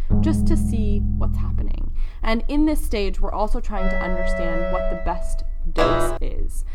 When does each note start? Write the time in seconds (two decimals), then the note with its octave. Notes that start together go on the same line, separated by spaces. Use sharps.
0.10 B1 G#2 F#3 G#3
3.77 F#3 E5
5.78 A#2 E3 G#3 D#4 E4